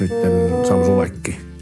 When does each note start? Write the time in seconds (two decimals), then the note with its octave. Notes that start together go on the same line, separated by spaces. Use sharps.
0.10 A#3
0.49 B3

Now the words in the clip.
nyt Sam Sulekki.